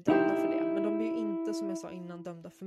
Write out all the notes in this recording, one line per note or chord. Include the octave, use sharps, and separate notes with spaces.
D#4 E4 G4 C5